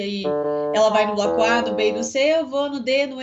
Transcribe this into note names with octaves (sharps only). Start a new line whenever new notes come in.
D3
D3
G#3
E2
G#2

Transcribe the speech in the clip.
Aí ela vai no bloco A, no B e no C, eu vou no D, no